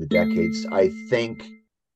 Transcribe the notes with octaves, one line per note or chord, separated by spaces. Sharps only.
A3 C7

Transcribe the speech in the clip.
the decades. I think